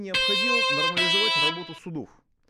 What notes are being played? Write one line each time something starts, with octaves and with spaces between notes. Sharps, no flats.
C5
E4